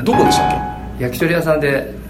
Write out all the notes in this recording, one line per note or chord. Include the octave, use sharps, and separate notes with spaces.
F1 F2 D3 G#5
F#5
G#5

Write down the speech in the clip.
どこでしたっけ？焼き鳥屋さんで。